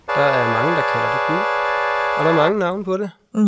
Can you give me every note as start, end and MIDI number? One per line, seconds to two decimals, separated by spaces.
0.09 2.48 68
0.09 2.48 71
0.09 2.48 73
0.09 2.48 74
0.09 2.48 77
0.09 2.48 81